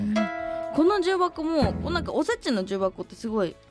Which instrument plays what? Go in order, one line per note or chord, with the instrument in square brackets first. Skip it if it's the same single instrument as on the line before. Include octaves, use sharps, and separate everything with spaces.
[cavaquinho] E4 E5 F5
[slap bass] B1 E2 G#3